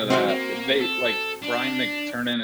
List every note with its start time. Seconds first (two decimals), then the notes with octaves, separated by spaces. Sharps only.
0.10 E3 F#3 C4 F#4 C5
0.28 A#3
0.80 A4
1.42 D4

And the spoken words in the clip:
Yeah. that. They like Brian McTernan